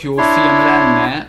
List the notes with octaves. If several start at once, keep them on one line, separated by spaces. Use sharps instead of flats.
D4 E4 C#5 C6